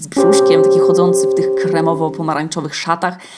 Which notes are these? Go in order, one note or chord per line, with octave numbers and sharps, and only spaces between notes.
C#4 G4 C5